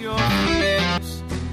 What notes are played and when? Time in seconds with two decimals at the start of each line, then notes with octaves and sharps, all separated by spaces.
0.18 A#2
0.29 G2
0.47 E4
0.61 D5
0.79 F3